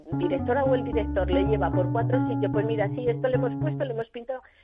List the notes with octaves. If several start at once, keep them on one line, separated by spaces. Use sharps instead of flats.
C#3 C#4
D4
C#4
F#2 B3
C#3 C#4
C#2 D4
C#2
C#4
C#3
B2 D4
B2
C#4
B2
C#3 D4
C#3
C#3
C#3 C#4
C#3